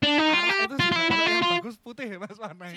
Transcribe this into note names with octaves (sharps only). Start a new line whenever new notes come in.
D4
D#4
F4
G4
F4
F4
E4
E4
F4
F4